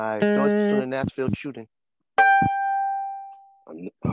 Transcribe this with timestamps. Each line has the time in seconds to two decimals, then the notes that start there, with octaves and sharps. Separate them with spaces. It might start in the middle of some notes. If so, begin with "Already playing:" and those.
0.22 G#3
2.18 G5